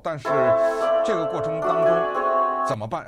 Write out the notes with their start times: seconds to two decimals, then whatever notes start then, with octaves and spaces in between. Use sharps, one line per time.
0.25 A3 C4 E4 A4
0.81 A4 D5 F5
1.62 D4 F#4 E5
1.82 D5 G#5
2.15 C4 G#4 C#5